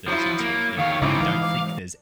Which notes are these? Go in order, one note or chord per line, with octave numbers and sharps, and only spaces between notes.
F3 F#3 E4
A#3
D#3 C#5 F5
G#2 C#3 C4 D#4 E4 D6
E3 F3 G#3 F5